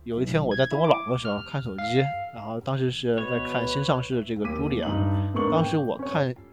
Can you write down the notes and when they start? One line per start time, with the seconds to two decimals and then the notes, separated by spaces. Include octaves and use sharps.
0.17 B1
0.51 G#6
0.71 E4
0.84 D6
1.25 F6
1.78 F5
3.18 B2 B4 C#5
4.44 D#2 D6 B6 D#7
4.83 G2 D#4 F#7
5.34 G#2 A#3 B3 D4 C#6 F#7
5.58 G5
5.99 C#4 C#5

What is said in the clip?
有一天我在等我老婆的时候看手机，然后当时是在看新上市的这个茱莉亚。当时我看